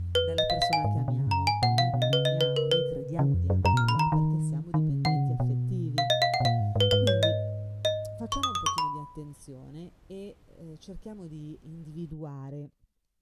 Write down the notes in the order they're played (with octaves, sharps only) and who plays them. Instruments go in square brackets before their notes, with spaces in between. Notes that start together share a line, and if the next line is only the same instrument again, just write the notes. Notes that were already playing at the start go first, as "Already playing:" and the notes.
Already playing: [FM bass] F2
[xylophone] B4
[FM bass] G#2 [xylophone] D#5
[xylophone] F5
[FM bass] A#2
[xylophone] F5
[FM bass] G#2 [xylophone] G#5
[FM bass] G#2
B2
B2
C#3
G#2
[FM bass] F#2 [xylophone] A#5
[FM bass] G#2 [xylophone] G#5
[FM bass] A#2 [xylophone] F#5
[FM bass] B2 [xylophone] F5
[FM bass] B2
[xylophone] D#5
[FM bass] C#3 [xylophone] B4
[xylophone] D#5
B4
A#4
B4
[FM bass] C#3
F2
F#2
[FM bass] F#2 [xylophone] A#5
[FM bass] B2
[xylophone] F6
[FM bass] A#2
[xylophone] B5
[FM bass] D#3 [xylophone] A#5
[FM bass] D#3
D#3
C#3
[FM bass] D#3 [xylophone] F#5
[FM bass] C#3
B2
B2
[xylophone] F5
D#5
F5
F#5
[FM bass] B2
[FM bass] A#2 [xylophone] F5
[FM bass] G#2
[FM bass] G#2 [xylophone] B4
[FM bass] G#2 [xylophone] B4
[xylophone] C#5
D#5
D#5
[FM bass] F#2 [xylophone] C#6
[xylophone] D#6
D#6
C#6
B5